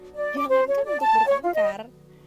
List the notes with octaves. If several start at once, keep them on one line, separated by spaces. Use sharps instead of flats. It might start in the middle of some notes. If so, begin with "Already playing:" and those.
D5
D6
C5
C#5
D5
A5
C#5
F4
D#5